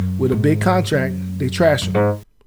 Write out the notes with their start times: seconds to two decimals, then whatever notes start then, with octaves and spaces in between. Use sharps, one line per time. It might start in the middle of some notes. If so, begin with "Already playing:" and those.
Already playing: F#2
0.32 G#2
0.91 F#2
1.82 F#2
1.94 G#2